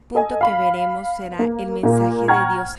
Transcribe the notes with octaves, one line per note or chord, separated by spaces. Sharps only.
A4 D#5 G#5
F5 B5
A#3
A#2 A#3
F#5 G5 A#5 C#6 F6 G#6